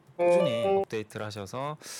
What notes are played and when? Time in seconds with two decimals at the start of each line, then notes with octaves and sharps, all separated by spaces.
0.19 F3
0.40 D5
0.64 G3